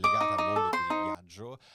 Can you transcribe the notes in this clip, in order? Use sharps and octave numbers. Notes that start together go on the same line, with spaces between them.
D#5 D6
D#4
D#4
A4
C5 C6
D#4